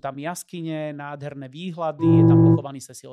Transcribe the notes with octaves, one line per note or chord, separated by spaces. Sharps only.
A#2 E3 E4